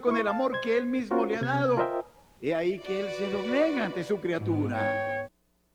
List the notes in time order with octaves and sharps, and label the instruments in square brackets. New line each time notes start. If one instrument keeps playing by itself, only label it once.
[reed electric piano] E4 C#6
F5 A5
C5 G#6
C#4 F4 F#4 A#4 C5
C3 G#6
F4 A#4 C5 D#5 E5 G5
[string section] F#4 B4 D5
G#2 B3
[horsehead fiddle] C#5 G5